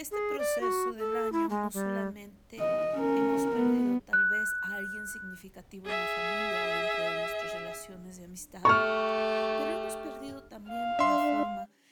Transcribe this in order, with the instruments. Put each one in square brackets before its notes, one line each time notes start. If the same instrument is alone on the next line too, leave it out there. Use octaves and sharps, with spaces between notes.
[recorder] G#4
D5
F#4
A4
E4
G#3
G3
[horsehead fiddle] D#5
C#4 A#4
B3
[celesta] F#6
[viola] G#4 E5
[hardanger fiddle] A3 G4 [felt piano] C#6 F6
[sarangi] F5
[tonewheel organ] D4 [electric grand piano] E5 C6